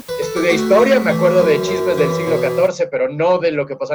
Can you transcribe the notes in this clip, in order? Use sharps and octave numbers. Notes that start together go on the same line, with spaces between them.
B4
A4
G4
A3 F#4
A3
E3
F#2
F#2
E3
B2